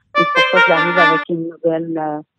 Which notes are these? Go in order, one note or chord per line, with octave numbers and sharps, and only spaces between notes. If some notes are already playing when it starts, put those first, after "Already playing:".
D5
C5
A#4
D4
D4